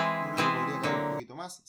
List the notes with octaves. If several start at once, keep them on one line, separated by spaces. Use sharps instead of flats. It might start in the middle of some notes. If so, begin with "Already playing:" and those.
Already playing: E3 G#3 C4 E4 G#4
E3 G#3 C4 E4 G#4
D3 F#3 A#3